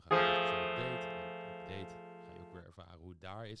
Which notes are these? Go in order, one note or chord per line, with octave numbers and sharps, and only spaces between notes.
F3 A3 G#4